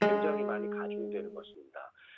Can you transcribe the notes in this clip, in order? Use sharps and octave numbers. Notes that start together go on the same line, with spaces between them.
G#3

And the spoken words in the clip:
굉장히 많이 가중되는 것입니다.